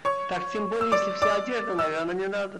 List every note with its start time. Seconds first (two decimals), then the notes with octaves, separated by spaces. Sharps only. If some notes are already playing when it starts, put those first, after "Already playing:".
0.05 C#5 C#6
0.81 E6
0.92 D5 D6
1.22 D5 D6
1.79 E6